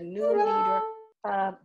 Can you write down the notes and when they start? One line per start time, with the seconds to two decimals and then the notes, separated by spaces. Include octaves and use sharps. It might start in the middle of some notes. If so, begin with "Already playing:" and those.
0.21 D5
0.27 A#4
0.32 G#4
0.37 G#5
0.42 A4